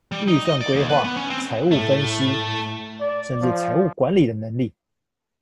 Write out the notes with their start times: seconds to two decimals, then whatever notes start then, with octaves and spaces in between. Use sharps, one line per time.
0.12 G3
0.28 D#4
0.45 D#5
0.61 D5
0.74 D#2
0.89 B4
1.04 B3
1.17 C#4
1.30 C4
1.71 A2 A3
3.01 D5
3.41 F3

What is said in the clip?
预算规划、财务分析，甚至财务管理的能力。